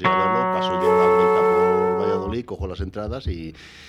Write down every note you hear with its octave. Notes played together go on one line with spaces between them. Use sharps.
F#3
A4